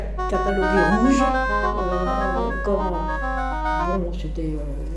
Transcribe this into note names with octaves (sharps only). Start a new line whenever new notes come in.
F#4
F#4
F#5
D#4
G#5
F#4
C#5
C4
C5
G#3
F#4
F#4
D#5
C4
C#5
A#3
C#5
G#3
D#4
D#4
C#5
C4
F#5
D#4
F#5
F4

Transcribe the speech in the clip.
catalogué rouge euh, bon, c'était,